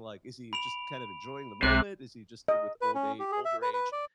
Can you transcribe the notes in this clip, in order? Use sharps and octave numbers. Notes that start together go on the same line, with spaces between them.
B5 D7 F7
B1 C3 G#3 D6 F#6 F#7
D#5
B4
C#4
G4
G#4
E5
B4
B4
D5